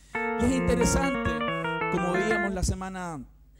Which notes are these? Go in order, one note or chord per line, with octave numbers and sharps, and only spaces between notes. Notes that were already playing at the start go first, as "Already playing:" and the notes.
A#3 A4
F3
C#4 A#4
C#5
A#3
C#5
D5
E3 C#5
A#4
E3 A4
G4
A3 F4
F4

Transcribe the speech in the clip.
Y es interesante, como veíamos la semana